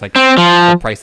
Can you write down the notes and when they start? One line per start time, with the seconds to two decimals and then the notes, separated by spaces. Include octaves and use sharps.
0.16 C4
0.38 F3